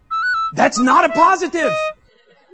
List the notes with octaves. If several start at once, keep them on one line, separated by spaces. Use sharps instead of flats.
E6
F#6
E6
D#6
D#6
F#5
E5
D#5